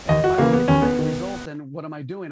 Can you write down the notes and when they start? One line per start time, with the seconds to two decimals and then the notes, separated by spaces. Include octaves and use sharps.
0.09 D#2 D#5
0.24 F#4
0.38 C#3 E3 A#3
0.53 B3
0.68 D#2 C#4
0.82 B3
0.99 D#3